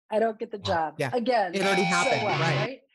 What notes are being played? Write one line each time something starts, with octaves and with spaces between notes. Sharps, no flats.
F5 G5
C#3 F#4